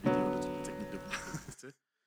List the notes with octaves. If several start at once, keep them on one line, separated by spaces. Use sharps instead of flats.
D3 F#3 B3